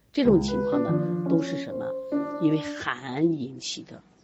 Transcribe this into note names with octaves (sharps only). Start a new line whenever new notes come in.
C#2
B4
D4
F3
C#4
C5
D4